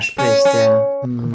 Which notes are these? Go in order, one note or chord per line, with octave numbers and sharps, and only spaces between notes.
C#4
C#4